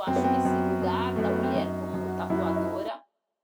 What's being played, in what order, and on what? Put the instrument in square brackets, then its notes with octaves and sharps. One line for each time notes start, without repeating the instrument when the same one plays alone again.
[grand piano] F#2 [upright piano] C4
[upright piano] B3
C4
[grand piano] F#2
F#2
[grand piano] F#2 [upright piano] A3
[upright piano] B3
C4
[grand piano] F#2 [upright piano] D#4
[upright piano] D#4
[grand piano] F#2
[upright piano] F#4
[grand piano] F#2 [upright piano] E4
[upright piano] F#4
E4
D#4